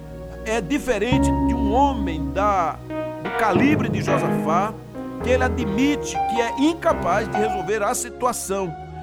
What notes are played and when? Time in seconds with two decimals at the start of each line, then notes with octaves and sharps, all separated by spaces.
1.12 C#2 C#4 A#5
2.90 D#4
3.25 A#4 F5 F#5 A#5 B5 D6
3.56 G2 A#2 D3 F3 G#3 A3
4.07 D3 B3 F4 D#5 E5 G#5
4.20 D#3 G#3 G#4
4.95 C4
5.20 E1
5.61 D#3
6.15 G5
6.36 A#5
6.90 C2
7.35 F#5